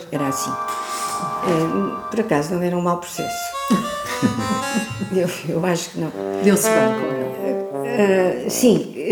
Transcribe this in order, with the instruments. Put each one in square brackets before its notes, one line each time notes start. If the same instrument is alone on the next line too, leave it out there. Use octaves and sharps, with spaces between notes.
[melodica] G#3 A#3 G5 D6
[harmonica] F5
C#5
D5
B3
C4
C#4
[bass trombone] G2
A3
C3
G3
C#3
B1
A#1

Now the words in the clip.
Era assim. Uh, por acaso não era um mau processo. eu, eu acho que não. Deu-se bem com ele. Uh, sim,